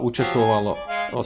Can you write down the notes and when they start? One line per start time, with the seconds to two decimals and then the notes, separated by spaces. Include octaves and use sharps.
0.19 F3 F#3 G4
0.37 G#5
0.75 D5
0.88 G#3 D#5 F5